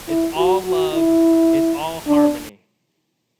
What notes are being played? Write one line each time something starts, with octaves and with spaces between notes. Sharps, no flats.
E4
F#4
F#4
E4
D4